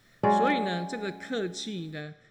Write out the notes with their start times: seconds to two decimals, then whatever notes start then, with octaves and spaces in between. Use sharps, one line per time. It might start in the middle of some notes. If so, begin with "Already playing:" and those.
0.23 F#3 G#3 C#4 D5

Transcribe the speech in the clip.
所以呢，这个客气呢。